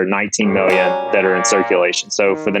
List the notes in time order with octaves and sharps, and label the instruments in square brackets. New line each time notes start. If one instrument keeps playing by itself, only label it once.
[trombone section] F2 A2 D3
[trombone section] A#2 F#3 [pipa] G3 C#4
[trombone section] A#2
D#3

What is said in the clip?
are 19 million that are in circulation. So for the